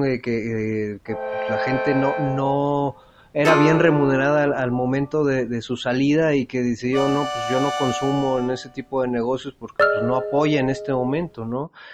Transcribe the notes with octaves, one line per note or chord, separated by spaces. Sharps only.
A3 C5 D#5 G5
D4 F4 G#4 A4
D5 F#5
G#4 D5 D#5 E6 F6